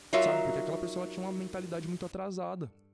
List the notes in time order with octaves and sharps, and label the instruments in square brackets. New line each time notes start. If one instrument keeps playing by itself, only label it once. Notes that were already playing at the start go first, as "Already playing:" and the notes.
[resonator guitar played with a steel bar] F#3 D#4 F4 A#4 E5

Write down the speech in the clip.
sabe? Porque aquela pessoa tinha uma mentalidade muito atrasada.